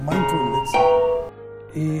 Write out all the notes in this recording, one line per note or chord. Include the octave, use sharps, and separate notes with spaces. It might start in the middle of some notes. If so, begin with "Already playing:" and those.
C#3 A#5
B4 E5 G5 C#6